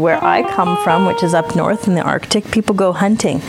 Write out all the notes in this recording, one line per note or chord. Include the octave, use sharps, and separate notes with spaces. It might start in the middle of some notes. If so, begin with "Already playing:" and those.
D#4
F4
G4
G#4
A#4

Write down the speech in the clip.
Where I come from, which is up north in the Arctic, people go hunting.